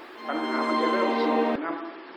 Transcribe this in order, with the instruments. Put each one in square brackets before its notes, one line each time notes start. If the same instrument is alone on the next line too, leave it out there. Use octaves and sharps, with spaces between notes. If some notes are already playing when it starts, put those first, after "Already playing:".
[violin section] A#3 D#4 G4 C6